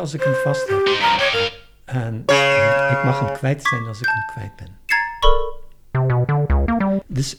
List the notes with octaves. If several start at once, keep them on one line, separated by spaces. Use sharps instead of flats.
C5
G4
D#4 C5
G2 F3 A#5
D#4 G4 C#5
G2 A#4 F5
C#3 C#5
C#6 D6 G#6 B6
A5 G6
A#5 G#6 A6 C7 C#7 E7
A4 A#4 D5 B5 C#6
C3
B2
D3
C#2
A#3
G3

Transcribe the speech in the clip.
als ik hem vast heb. En, en ik mag hem kwijt zijn als ik hem kwijt ben. Dus